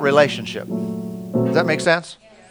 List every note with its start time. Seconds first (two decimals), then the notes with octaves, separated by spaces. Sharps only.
0.02 A#2 F#3 A3
0.68 A#2 F#3 A3
1.34 B2 F#3 A3 C4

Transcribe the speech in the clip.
relationship. Does that make sense?